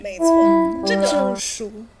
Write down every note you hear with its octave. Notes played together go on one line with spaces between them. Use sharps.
E4
G3